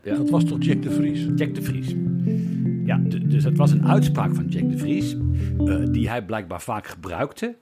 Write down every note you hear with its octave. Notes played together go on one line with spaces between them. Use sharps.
D4
E3
C3
G3
D4
E3
C3
G3
C3
F3
C3
A3
C3
F3
C3
A3
D3
F3
D3
B3
D3
F3
D3
B3
D4
B2
E2
G3
D4
B2